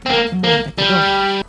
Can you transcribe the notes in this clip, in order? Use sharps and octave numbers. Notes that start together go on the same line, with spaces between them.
C4
A#3
A#3
G3